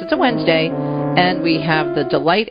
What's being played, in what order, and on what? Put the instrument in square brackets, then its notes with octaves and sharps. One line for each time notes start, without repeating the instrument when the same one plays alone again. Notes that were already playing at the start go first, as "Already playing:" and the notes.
Already playing: [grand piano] E4
C4
[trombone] D#3
[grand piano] C#4
[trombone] D3 [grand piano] C4
[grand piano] C#4
D#4
E4
F4
F#4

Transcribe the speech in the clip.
it's a Wednesday, and we have the delight,